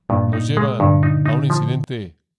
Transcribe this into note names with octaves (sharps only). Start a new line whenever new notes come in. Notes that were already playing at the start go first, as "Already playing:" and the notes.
G2 A#2
D#4
G#3
G2 D3
D#4
D#4
F3